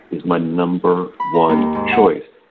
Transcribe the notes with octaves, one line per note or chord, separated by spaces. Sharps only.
B5
A#5
D#2
G#2
F#5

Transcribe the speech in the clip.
is my number one choice.